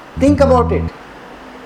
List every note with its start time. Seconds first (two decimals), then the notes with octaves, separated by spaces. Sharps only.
0.17 E2
0.28 F#2
0.39 E2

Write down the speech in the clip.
think about it.